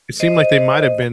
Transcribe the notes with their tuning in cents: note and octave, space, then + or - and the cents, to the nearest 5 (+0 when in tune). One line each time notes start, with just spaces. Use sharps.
C5 -10 D#5 +0